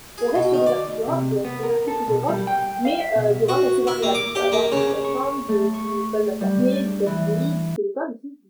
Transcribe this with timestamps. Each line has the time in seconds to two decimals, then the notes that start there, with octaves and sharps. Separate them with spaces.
0.18 G#4
0.36 B2
0.54 D#3
0.67 D5
1.08 C3
1.45 B3
1.63 A#4
1.88 A4
2.08 B2
2.29 G3
2.47 G5
2.85 F5
3.00 E5
3.15 B2
3.49 F#4
3.87 E4
4.03 A#3
4.15 D6
4.35 G4
4.52 A#3
4.72 C#3
5.04 C#6
5.49 A3
5.74 C#6
6.41 G3
6.72 D4
7.06 E3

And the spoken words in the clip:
on reste sur des artistes de rock, de- des artistes de rock, mais euh, de rock assez variable. On peut avoir du Supertramp, du Paul McCartney, du David Bowie, du Téléphone du